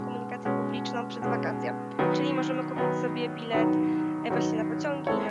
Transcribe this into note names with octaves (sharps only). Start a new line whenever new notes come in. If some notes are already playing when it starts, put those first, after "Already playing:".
Already playing: B2 G#3 C#4
B2 G#3 C#4
B2 G#3 C#4
D#3 F#3 B3 D#4
D#3 F#3 B3 D#4
D#3 F#3 B3 D#4
D#3 F#3 B3 D#4
G#3 C4 E4 A4 C#5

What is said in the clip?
komunikację publiczną przez wakacje. Czyli możemy kupić sobie bilet e, właśnie na pociągi, na